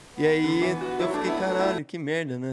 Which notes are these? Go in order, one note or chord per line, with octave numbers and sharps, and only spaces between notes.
B3
D3
E3
F#4
F#3 E4
A3 D4
B3 E4
A3
F#4
E4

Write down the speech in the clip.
E aí eu fiquei, caralho, que merda, né?